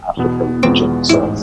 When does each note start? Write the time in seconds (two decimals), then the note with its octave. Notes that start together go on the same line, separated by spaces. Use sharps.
0.17 E2 B2 B3
0.63 E2 B2 G#3 B3 C4 F4
1.10 A1 G#2 G#3 E4